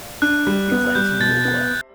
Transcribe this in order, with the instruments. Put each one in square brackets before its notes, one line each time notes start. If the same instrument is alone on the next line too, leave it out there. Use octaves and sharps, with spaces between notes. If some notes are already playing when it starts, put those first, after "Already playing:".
[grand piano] D4 [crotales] F#6
[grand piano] G3
B3
[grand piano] G3 [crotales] G6
[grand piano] B2 [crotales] A6
[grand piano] B3 [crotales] A6